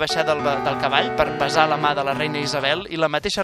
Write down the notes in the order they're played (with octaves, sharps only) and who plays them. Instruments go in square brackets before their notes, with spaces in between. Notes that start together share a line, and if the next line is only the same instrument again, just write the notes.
[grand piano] A3 F#4
B2
G4
B2
A3 F#4
D#3
F#4
D#3
G3
B2
B2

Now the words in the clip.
baixar del, del cavall per besar la mà de la reina Isabel i la mateixa